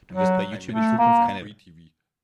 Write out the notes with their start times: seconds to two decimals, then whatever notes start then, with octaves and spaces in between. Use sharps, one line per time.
0.13 F#3
0.70 A3
0.98 A#3